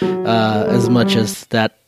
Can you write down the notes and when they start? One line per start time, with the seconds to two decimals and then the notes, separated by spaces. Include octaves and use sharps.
0.02 F#3
0.51 A3
0.67 G3
0.84 F#3
1.00 G3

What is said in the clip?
uh, as much as that